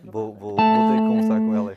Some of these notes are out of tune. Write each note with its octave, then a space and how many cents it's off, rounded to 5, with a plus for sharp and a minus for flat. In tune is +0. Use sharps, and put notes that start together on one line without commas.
A3 +0 A5 +0